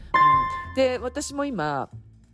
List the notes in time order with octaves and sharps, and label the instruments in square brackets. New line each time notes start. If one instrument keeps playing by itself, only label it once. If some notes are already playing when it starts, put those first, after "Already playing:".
[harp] C6 A6